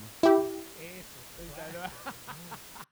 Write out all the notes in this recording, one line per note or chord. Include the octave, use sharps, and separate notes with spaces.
E4 G4